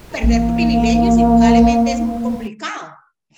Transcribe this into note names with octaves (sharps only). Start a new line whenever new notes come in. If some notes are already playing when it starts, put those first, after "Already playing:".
A1 A#3